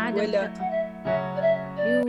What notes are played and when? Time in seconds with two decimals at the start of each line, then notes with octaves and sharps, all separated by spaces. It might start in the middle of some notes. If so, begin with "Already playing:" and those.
Already playing: F#3 A3 E4
0.60 F#5
0.71 E5
1.05 C#3 F#3 C#4 F#4 E5
1.36 D5
1.42 E5
1.77 D5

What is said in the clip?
عدم ولا الثقة. يو